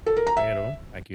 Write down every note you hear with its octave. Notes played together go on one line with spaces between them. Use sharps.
A4
A#4
A#5
E5